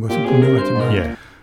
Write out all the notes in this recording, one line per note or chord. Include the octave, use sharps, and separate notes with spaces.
A#2 G4
C3 G#4
C3 A#4
G2 C5
G#2
A#4
A#2